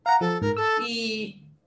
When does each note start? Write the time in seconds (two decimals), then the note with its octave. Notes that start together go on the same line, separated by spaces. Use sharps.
0.06 F5 F#5 A#5
0.21 F3 A4
0.42 G#2 A#4
0.57 A4 E6